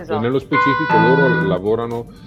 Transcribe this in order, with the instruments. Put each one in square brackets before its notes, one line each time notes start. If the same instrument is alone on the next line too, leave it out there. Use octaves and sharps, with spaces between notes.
[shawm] B4 [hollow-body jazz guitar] C6
[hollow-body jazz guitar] F2 E3 A5